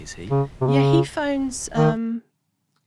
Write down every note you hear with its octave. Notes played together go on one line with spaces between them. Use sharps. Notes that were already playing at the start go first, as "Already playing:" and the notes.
C#3
C3
C#3
D#3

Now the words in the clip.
Is he? Yeah, he phones um,